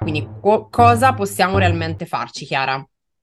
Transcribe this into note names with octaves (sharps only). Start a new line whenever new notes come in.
A2
G#2
G2